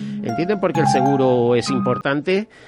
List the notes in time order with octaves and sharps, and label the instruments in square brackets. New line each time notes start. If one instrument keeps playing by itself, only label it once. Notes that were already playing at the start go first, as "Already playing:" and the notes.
Already playing: [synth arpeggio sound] C#3 G#3
F5
C#3 G#3 G#5
G5
F5
G5
C3 G3 D#6